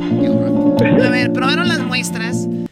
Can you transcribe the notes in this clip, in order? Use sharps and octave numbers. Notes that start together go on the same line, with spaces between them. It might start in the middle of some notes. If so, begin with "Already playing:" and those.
Already playing: F3 D4
A#2
C#4
A#2
C#4
F3 D4
C#4
A#2 D4
A#2
A#2
F3
A#2
F3
F3
A#2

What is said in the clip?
Hay que ahorrar dinero. A ver, probaron las muestras.